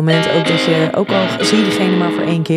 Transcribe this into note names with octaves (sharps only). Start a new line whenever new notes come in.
G4 D#5
C4 D#4 C5
A#2 C#4 E5
D#4 G#4 B4